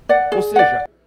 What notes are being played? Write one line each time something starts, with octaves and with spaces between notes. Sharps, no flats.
D5 F#5
G#4
D5 F#5